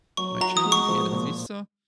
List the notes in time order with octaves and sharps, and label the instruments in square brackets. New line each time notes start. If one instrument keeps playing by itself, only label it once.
[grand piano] F#3 [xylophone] C#6
[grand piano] F#4 [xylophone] A#5
[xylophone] D#6
[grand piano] G#3
[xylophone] C#6
[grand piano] F3
A#2